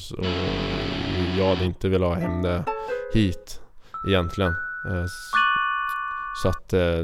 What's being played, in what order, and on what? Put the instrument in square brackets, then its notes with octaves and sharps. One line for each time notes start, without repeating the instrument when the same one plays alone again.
[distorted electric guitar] F#2 E4
[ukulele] D4 E5
A4 C#5 A5
G#4 B4 C5
[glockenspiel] E6
F#6
C#6 D6 F#6 A6 D#7 F#7